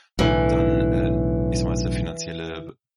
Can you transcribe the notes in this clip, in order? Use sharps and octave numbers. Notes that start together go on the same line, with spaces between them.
B1 A2 D3 E3